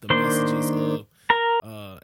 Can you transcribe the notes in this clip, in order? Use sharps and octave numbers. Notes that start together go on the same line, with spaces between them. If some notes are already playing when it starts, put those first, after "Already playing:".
D#3 A#3 D4 C5 C6
A#4 A#5